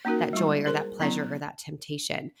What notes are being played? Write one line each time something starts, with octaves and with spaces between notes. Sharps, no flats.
A#3 C#4 D#4 F#4 A#4
G3 G#3 E4
G#4 A#4 C5 C6
F#3 B3 C#4 E4